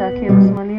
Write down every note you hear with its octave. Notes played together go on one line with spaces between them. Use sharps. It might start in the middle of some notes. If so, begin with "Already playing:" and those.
Already playing: B3
B2 G3